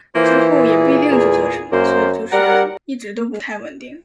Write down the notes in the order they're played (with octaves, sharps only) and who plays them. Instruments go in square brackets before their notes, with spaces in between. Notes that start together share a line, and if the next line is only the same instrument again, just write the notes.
[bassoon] E3 [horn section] A#3 F4 C5
[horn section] A#2 G#4
[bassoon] E2
[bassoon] F#2 [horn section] A#3 C5
[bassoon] G3 [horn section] A#4 F#5